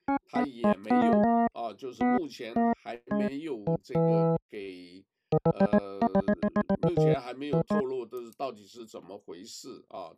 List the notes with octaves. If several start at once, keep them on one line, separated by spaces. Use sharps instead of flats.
C#4
B3
G#3
B3
A#3
G#3
A#3
B3
A#3
G#3
E3
E3
D#3
E3
G3
G#3
A#3
G3
G#3
G#3
G#3
G3
E3
D#3
E3
G#3